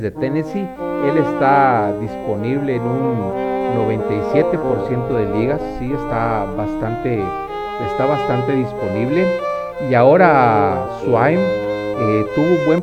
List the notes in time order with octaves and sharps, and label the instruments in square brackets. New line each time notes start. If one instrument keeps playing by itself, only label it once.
[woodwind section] D#3
[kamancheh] C4
[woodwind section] F3 [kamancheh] D4
[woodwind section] G3
[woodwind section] G#3 [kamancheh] D#4
[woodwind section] G3 [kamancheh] C4
[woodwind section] F3
[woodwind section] D#3 [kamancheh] G#3
[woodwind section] G3
[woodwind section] F3 [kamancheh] A#3
[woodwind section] D#3
G3
[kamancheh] C4
[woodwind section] G#3 [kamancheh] A#3
[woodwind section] G3
F3
D#3
[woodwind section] C3 [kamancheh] A#3
[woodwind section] G2
G#2
[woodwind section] G#2 [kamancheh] C4
[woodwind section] A#2 [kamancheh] D4
[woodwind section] D3
D3
D3
[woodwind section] D#3 [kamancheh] D#4
[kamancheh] F4
G4
[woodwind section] F3 [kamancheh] G#4
[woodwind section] G#3
G3
G3
G3
G#3
[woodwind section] G#3 [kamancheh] C5
[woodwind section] G3
[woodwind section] F3 [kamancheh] C5
[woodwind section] F3 [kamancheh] D5
[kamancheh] C5
[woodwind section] D3
[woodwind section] D#3 [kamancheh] A#4
[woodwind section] D3 [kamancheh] G#4
[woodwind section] C3 [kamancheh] G4
[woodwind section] A#2
[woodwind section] G2 [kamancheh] A#4
[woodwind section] G#2 [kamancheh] C5
[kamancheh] C5
D5
C5